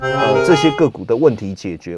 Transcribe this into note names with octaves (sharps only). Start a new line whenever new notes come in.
C3 C4
C#3
C3 G#4
A#4
G#4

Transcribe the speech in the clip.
呃这些个股的问题解决。